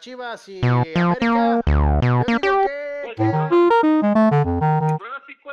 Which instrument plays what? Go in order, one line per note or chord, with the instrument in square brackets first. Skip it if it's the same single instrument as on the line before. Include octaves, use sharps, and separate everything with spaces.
[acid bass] B2
F3
A#3
D2
B2
A#3
G4
[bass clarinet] A2
D#3
F4
A#4
D#4
G#3
A3
D3
F2
D#3
D#3